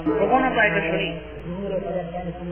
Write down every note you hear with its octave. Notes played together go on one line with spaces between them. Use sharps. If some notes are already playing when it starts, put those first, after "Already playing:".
D#4 A4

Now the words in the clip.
প্রবণতা এটা শরীর।